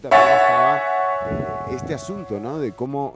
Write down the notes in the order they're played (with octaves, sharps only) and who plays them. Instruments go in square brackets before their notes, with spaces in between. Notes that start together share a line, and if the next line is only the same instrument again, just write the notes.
[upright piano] C#5 E5 F#5 G#5 C#6 A6